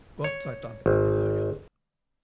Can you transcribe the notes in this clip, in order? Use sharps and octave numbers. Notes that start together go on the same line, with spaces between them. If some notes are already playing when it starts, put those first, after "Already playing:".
C#5
G#1